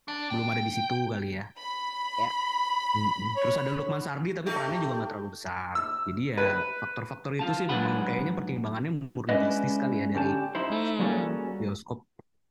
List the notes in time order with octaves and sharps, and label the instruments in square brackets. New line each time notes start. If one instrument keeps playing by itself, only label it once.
[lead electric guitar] D4
G5
[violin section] B5
[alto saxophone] C#5
[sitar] A3 D#4 G4
[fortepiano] E6
B4
[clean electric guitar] F4 F5 A5
G#2 F#3 D4 B4 F#5 B5
G#3 C#4 D4 E4 B4 D#5
D3 C#4 G4 A5
D#4 E4 C5
G3 A#3 C#4 F#4 G#4 A4